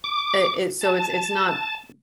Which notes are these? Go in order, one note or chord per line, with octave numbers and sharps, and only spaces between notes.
D6
A5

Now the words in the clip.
it, it's so it's it's not